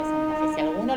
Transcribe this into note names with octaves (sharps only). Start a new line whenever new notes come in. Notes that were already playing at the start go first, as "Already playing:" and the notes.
Already playing: D#4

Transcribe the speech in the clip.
de Santa Fe? Si alguno